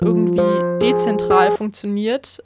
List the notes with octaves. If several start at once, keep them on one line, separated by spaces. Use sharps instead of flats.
F3
C5
G#4
G#4